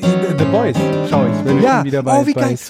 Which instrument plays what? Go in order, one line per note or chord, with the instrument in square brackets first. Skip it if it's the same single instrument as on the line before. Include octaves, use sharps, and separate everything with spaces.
[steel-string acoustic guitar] D#3 F#3 B3 C#4
A2 F3 A3 C#4
D#3 G3 C4 C#4
D4
A2 E3 G#3 C#4
A#2 G3 B3